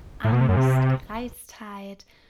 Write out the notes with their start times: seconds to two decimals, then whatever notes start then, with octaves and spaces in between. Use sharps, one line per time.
0.24 A2
0.33 B2
0.41 C3
0.49 F#2
0.57 C3